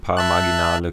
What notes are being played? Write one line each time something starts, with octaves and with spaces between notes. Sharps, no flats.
E5 A5 F#6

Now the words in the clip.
paar marginale